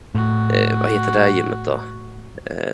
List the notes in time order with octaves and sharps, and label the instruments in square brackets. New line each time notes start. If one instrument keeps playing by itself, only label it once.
[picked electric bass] A2 [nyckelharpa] F#4